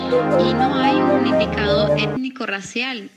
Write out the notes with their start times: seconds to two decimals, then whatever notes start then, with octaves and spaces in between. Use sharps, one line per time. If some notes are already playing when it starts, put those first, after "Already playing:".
Already playing: F2 D#3 G#3 C4 F4
0.11 B4
0.31 D5
0.35 C5
0.59 G#2 F3 C4 D#4 G4 G5
0.83 G#5
1.08 D5
1.31 D#2 D3 G#3 D#5
1.67 D5
1.78 D#5
1.88 D5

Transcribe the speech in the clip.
y no hay un indicador étnico-racial.